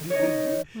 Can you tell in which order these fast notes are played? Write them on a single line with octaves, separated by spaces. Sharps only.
C#5 D#5 D#4